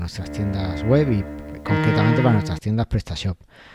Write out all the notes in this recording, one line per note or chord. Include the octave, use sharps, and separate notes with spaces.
D2
D#3